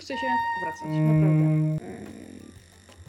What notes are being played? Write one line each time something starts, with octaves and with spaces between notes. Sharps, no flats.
A#5
D#3